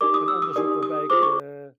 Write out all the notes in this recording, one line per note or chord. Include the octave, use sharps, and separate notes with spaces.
D#4 G4 A#4 D5 D6
D#6
E6
D#6
D#4 G4 A#4 D5 D#6
D#6
F4 G#4 C5 D6
C#6